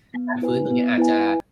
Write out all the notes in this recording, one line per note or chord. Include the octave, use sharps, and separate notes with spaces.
B3
E4 B4 G#5
B3
E4 B4 G#5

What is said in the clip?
การฟื้นตรงนี้อาจจะ